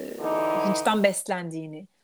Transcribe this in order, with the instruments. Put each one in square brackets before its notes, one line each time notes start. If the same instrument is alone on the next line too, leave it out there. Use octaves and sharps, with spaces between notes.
[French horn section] D3 E3 D#4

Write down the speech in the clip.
hınçtan beslendiğini,